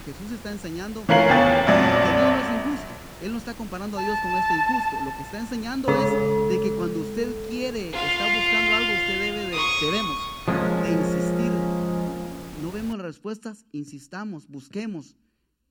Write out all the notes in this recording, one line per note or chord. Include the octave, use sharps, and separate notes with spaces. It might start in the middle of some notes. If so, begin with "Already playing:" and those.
E3 C#4 F4 A#4 C7 F#7
E2 C#3 C#4 G5 A6
A#1 F2 F#3 D5
A5
C#3 G#3 A4
F4 F5
C#6 D#6
F3 G#3 A#3 B3 C#4